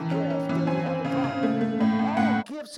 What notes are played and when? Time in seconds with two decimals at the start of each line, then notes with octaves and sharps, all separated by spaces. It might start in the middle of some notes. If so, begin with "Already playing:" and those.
Already playing: D#3 E3 A5
0.11 C#4
0.30 C#4
0.49 E3
0.67 C4 G#5
0.86 C4
1.05 C#3
1.24 C#3
1.43 A3
1.61 A3
1.81 A2
1.99 A2
2.17 A2 F#5